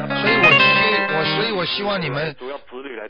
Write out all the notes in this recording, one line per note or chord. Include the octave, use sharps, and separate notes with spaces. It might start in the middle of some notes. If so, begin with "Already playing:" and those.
Already playing: C#2
C#4
C3 F4
C#2 D#5
C#5
G3 C5
G3
G3
G3
D#3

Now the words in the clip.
所以我希我所以我希望你们主要子女来。